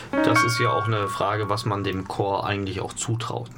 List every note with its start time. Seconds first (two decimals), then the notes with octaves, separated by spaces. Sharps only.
0.13 C#4 D#4
0.36 C#6 F6 G6 C#7